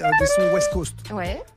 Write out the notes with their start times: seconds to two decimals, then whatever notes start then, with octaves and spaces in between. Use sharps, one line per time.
0.04 F5
0.12 A5
0.21 C#5
0.29 D5